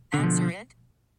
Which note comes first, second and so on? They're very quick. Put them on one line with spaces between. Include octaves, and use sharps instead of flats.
D3 B2 F3